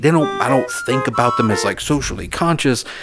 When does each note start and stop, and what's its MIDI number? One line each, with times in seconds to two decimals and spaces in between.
0.20 0.42 67
0.20 0.42 86
0.45 0.65 71
0.45 0.65 75
0.67 0.89 89
0.90 1.05 68
0.90 1.05 72
0.90 1.05 87
1.12 1.49 83
1.12 1.49 85
1.12 1.49 88
1.50 1.68 65
1.50 1.68 69
1.50 1.68 70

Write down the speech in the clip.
They don't. I don't think about them as like socially conscious.